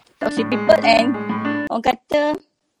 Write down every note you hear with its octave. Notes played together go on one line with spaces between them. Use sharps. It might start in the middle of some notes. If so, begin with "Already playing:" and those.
D4
A2
G#3
A2
D4
A2
G#3
A2
D4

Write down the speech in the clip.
toxic people and orang kata